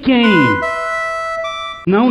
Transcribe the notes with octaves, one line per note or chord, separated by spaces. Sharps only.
B4 C6
E5
D6